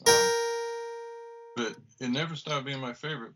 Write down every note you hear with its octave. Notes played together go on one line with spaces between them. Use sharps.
A#4 G5